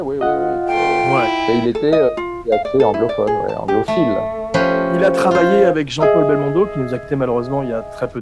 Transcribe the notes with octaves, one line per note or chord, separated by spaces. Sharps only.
F4 D#5 F#5
A3 G5 C6
E4
A4
D#5
F4
F5
D5
A4
E4
D5
G#4
A5
G4
A3
F3 C#4 G4 B4 C5
F4 C5
G#4 D#5 E5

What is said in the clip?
oui, oui, oui. oui. Et il était euh, assez anglophone, ouais, anglophile. Il a travaillé avec Jean-Paul Belmondo, qui nous a quittés malheureusement il y a très peu